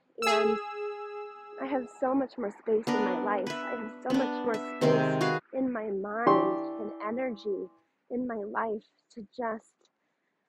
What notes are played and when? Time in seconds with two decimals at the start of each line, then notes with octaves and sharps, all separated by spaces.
0.22 G#4 E6
2.87 B3 D4 A#4
3.47 B4 E5
4.10 B3 D4
4.54 E5
4.81 C3 D#3 G#3 C4
5.21 F#4 G#4 B4 F5
6.26 E3 D4 G4 C6 C#6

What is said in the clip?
And I have so much more space in my life. I have so much more space in my mind and energy in my life to just